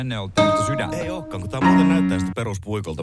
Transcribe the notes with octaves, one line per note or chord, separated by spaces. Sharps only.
D#4
F#2 A#5